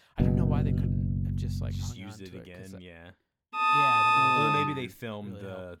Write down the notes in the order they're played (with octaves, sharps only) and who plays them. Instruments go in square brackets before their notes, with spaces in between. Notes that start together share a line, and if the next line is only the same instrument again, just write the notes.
[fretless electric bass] F#1 B2
[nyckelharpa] A5 D#6